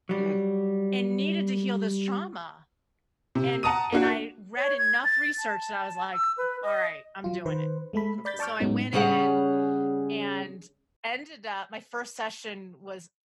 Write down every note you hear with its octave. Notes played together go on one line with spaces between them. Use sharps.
F#3 G3
C3
F#5 A5 A#5 D#6 D#7
A#3 D4 F#4
C#5
G#6
A6
A5
E6
B4
D#5
F#3 F4
D#3 B4 C5
G#3 A3 A4 B5
D5 B5 G6 A6 B6
D5 A5 C#6 D6 F6 G6
A2 F#3 G#3 B3 C#4 D#4
C#3 G3 C#4 G#4 F#5